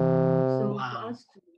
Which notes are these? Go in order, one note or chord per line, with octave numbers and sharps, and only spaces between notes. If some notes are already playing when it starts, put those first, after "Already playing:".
Already playing: C3 E3